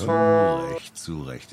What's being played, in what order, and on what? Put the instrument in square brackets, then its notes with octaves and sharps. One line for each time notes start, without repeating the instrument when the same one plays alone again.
[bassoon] E3